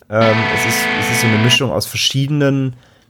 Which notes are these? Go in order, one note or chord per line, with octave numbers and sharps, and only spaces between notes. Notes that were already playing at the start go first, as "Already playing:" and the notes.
A3 B3